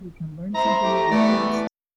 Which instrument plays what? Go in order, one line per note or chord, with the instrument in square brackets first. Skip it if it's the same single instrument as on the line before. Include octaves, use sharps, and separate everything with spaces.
[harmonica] E4 C5 [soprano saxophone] A#5
[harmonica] A3 G4
[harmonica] E3 B3 [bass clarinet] A3 [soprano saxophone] D5